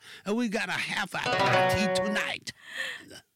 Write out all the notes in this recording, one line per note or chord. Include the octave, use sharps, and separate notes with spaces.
B3
F#3
G3
B2
F#3